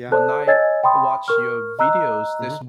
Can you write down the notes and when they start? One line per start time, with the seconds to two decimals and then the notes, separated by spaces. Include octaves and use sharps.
0.12 A4 C5 D5 A5 F#6
0.47 C#5 D#5 G#5 E6 G#6 A6
0.83 G5 B5 C6 D#6
1.28 A#4 C#6 F6
1.79 D#5 A#5 E6 F#6